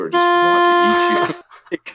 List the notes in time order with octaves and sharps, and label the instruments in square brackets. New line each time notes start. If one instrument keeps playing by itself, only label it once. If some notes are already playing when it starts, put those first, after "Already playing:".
[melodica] F4